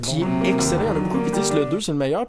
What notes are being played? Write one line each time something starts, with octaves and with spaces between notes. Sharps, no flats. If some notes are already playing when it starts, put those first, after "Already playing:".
C3 F#3
A#3
D#2
D3 D#3
F#3
A#3
G3
D4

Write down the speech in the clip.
qui le est deux, excellent. Il y en a beaucoup qui disent que le 2 c'est le meilleur.